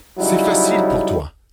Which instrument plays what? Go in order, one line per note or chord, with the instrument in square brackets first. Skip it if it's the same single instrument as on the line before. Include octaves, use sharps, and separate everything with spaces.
[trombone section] C#3 F#3 G3 D#4 E4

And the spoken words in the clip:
c'est facile pour toi.